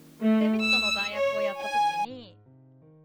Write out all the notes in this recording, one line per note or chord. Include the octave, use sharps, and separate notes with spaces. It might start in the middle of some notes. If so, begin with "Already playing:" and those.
A3
E6
C#5
G#5